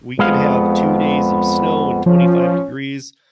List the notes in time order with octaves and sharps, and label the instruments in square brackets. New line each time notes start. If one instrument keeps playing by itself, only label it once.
[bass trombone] F2 [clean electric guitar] G#3 B3 F5
[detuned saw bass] F3 [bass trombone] C#4